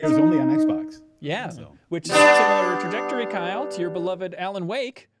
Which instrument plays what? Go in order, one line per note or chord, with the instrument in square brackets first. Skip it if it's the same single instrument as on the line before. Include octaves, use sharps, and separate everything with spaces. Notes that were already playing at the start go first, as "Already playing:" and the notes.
[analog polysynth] D#4
[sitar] G3 B3 D4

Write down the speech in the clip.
it was only on xbox Yeah, So- which is similar trajectory, Kyle, to your beloved Alan Wake.